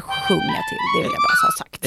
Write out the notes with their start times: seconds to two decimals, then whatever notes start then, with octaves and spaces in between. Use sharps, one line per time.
0.09 G5
0.24 G5
0.40 G5
0.49 B5
0.55 A5
0.79 B5
0.87 C#6
1.07 D6
1.17 D6
1.29 F#6
1.39 E6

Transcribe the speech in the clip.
sjunga till, det vill jag bara ha sagt.